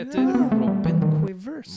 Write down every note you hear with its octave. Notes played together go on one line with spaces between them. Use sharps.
C4
B3
A3
G3
E3
D#3